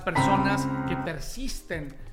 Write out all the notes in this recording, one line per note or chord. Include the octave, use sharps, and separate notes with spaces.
C#2 C4 C5 A#5 B5 B6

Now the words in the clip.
personas que persisten